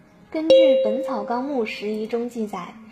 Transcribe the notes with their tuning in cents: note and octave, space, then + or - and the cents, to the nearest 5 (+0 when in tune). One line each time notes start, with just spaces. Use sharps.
C5 +20